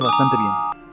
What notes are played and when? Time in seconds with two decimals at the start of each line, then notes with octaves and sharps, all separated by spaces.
0.01 D6
0.05 D#6
0.09 G#5
0.13 A#5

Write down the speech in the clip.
bastante bien.